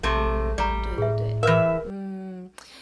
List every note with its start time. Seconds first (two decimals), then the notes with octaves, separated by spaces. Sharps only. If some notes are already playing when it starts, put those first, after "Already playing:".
0.03 A#1 C3 A3
0.58 A1 G3 D5 A#5
0.98 A2 G#4 E5
1.43 E3 A#4 B4 E5